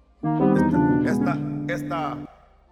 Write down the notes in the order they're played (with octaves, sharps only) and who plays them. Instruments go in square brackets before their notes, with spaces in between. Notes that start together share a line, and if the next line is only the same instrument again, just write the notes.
[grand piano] D#3 [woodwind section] A#3
[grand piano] G3 C4 D#4 G4 [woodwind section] B3
[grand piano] E2 [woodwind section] D#4
[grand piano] C#3 F3 [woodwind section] D4
[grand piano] B2
G#3 B3
[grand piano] D3 [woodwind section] C#4